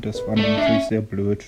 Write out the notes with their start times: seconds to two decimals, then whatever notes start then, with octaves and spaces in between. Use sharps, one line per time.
0.15 B4
0.37 A3
0.43 D5
0.58 D4 E5
0.66 C#4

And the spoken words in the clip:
Das war dann natürlich sehr blöd.